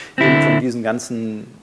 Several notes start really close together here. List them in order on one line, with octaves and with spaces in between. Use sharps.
C4 E4 D3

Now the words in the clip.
eben von diesen ganzen,